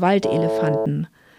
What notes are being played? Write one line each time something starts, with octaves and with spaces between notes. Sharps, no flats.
A2